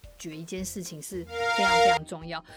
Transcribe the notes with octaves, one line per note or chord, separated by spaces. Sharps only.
A#4 F5